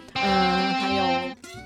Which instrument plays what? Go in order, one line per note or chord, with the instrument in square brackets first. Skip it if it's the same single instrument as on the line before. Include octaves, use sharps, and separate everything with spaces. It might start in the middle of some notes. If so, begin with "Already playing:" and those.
[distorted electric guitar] C4